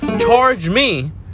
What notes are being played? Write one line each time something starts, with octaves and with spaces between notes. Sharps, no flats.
D4
A3
G#3
A#4